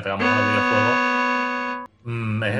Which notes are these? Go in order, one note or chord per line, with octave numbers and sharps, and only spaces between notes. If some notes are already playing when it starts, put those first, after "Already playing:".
B3 C#5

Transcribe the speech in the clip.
pegamos a los videojuegos, mm,